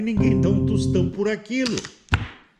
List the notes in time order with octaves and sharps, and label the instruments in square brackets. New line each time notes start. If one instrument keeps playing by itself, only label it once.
[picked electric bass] F#1 C3